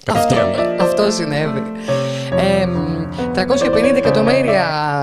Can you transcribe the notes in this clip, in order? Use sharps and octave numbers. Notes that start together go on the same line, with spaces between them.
A#3 D#5 F5
D5 E5
F3 D5 E5
C5 D5
A3
A3
C3 C#5
F2 C#5
D2
B3
C#5
E3 C5 D5
D5
C#5
C#3 C5 D5
C#5 D#5
D5 E5